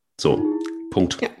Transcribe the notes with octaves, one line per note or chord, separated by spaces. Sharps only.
D4
F4
D#4
G#4
E4